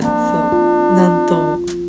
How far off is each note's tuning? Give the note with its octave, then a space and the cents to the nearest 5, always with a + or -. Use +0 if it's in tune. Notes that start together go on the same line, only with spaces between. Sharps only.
D4 +30